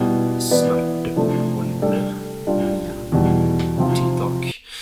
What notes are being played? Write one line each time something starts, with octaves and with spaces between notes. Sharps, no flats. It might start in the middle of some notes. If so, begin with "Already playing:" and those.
Already playing: B2 G3 B3 E4
E3 B3 E4 B4 D5
C3 F3 A3 D4
G3 D4 A4 D5
G3 D4 F4
E2 B2 G3
C3 F3 C4 F4